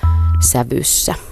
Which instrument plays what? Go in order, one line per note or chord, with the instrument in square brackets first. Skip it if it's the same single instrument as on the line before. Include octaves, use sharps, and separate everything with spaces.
[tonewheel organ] E2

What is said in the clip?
sävyssä.